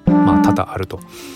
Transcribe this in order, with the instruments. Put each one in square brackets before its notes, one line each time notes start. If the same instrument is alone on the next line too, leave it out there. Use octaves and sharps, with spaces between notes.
[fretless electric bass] F3 G3 [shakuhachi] D4
[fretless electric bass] F#3 G#3